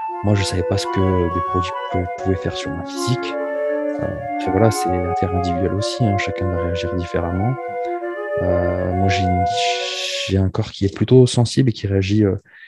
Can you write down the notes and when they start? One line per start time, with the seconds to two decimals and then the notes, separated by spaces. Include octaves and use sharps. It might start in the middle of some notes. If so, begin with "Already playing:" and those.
Already playing: A5
0.09 F4
0.24 F4
0.39 B4
0.54 B4
0.69 F4
0.84 F#4 B5
0.99 C#5
1.14 C#5
1.28 F#4 C#6
1.43 F#4
1.59 C#5
1.68 A5
1.73 B4 B5
1.88 B4 F5
2.03 B4 F5
2.18 F#4 C#5
2.33 B4
2.48 F#4
2.63 C#4
2.78 C#4
2.93 F4
3.08 C#4
3.22 A4
3.30 D5
3.38 A4
3.52 C#5
3.68 D4
3.82 C#5
3.92 F5
3.97 C#5 D5
4.12 C#5
4.20 F5
4.27 D4
4.42 F4 F#5
4.56 F4
4.72 G#4
4.87 C#5
5.02 G#4
5.17 G#4
5.27 F#5
5.32 C#5 F5
5.47 F4
5.54 C#5
5.62 F4
5.76 F4 D5
5.91 C#5
5.99 F5
6.06 F4
6.21 B4 D5
6.36 F4
6.51 B4
6.66 B4
6.81 F4
6.96 F4
7.11 B4 D5
7.26 F4
7.34 F#5
7.41 F4
7.56 B4 F5
7.70 B4
7.85 F4
8.00 F4 D5
8.16 G#4
8.30 G#4
8.45 F4
8.61 F4
8.75 C#5
8.90 F#4 F5
9.05 B4
9.20 B4
9.34 B4
9.49 B4
9.65 F#4
9.80 C#5
9.95 C#5
10.09 C#5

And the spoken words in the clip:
moi, je ne savais pas ce que des produits pouvaient, faire sur un physique. Euh, après, voilà, c'est interindividuel aussi, hein, chacun va réagir différemment. Euh, moi, j'ai un corps qui est plutôt sensible et qui réagit